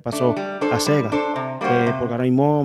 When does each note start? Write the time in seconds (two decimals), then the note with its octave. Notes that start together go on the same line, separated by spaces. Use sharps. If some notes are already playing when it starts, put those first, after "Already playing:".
0.12 A3 D4
0.37 G3
0.61 D4 A4 C5
0.86 G3
1.12 D4 A4 C5
1.36 C3
1.61 G3 A#3 F#4 C5
1.87 C3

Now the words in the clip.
pasó a Sega. Eh, porque ahora mismo